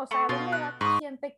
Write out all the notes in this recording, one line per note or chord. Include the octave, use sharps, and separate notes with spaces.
A3 C#6
B2 F4 C6
F#6
G#2 C#6 D#6